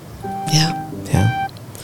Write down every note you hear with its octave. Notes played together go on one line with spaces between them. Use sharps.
G3 G5
D#3
G#1
G2
D#2 G5